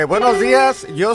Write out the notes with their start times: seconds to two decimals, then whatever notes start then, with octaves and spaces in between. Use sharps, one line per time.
0.15 G#4
0.21 F#5
0.27 G4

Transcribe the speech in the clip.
buenos días. Yo